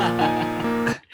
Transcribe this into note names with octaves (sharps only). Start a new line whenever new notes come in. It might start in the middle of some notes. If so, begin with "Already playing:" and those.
Already playing: A#2 F3
D#4 G#5
A#3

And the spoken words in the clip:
あ、